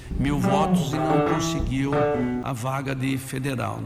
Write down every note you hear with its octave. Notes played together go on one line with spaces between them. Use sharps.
G3
F#3
G3
F#3
B2
C3
D3
E3
C3
D3
B2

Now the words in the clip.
mil votos e não conseguiu a vaga de federal.